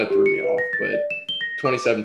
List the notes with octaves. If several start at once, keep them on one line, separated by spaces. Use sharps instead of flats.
G4
C#7
B4
A#6
A6
D5
E7
G7
A#6
D6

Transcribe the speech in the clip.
of threw me off, but 27